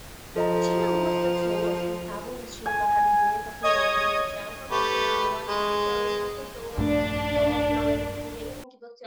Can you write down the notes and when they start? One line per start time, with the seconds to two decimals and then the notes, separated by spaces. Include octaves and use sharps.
0.36 F3 A4 D#5 A#5
2.66 G#5
3.62 C#5 D#5 D#6 G#6
4.71 A3 G4 B4
5.48 G#3
6.77 A#1 G2 A3 D4